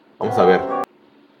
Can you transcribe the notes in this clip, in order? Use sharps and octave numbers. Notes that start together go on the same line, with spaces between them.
F#2 C3 B3
C4 C5
C3
B2 G4 C#5 D6